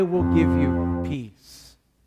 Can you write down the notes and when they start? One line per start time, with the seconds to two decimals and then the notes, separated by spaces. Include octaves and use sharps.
0.18 F2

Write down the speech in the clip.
will give you peace.